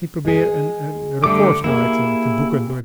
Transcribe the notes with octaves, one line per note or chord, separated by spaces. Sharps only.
G#3 G#4
D3 G3 A3 D6
A#3 E4 G4 G#4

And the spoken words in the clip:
hij proberen een, een recordsnelheid te, te, boeken door